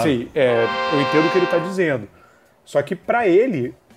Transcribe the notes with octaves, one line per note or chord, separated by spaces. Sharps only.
A#3 G4 C5